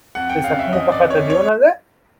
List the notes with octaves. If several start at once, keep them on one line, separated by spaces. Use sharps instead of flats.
F2 F#5
G5
C#3 F5
E5
E3 D#5
D5
F2
C#5
C#5